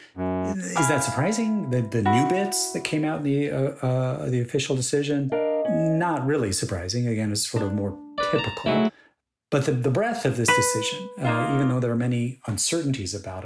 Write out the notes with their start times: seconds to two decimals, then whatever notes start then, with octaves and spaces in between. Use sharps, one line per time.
0.17 F#2
0.76 E4 F5 G#5 D6
2.05 E4 F#4
5.32 D4 A#4 D#5 F5
5.65 C#4
7.56 D4
8.18 B4 D5
8.36 A5 A#5
8.66 F#3 A3 D#4 E4 G#4
10.48 B4
11.24 A#3 D#4 F4